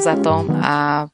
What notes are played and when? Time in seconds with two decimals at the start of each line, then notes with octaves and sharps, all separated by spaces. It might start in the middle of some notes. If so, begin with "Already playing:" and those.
Already playing: G4
0.11 G#3 C#4 F4
0.30 G2
0.49 D#3 F#3 B3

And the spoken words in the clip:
za to a